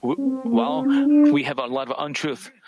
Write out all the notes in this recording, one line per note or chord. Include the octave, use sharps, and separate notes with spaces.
C#4
C4
A#3
C4
C#4
D4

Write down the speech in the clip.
while we have a lot of untruth,